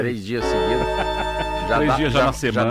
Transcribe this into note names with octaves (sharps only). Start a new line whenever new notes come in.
G#1 C#4 D#4 F#4 A4 A5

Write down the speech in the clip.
Três dias seguidos. Já Três dá, dias já na semana.